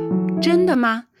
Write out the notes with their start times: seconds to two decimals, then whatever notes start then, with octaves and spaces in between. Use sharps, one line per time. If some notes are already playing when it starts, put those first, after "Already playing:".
Already playing: E3 A4
0.11 F#3
0.37 E4